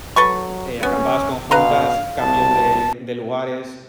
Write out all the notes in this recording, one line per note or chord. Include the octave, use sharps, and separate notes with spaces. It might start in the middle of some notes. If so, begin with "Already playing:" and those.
F#3 A4 B4 C#6
B3 C#4
B2 B4 F5 A#5 C6
C2 A5